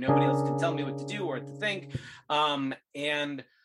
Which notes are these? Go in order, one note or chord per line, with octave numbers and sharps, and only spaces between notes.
C#3 D4 G#4 A#4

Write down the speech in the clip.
nobody else can tell me what to do or to think. Um, and